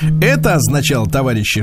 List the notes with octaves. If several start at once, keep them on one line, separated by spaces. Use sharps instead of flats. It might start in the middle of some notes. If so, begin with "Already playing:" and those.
Already playing: D#3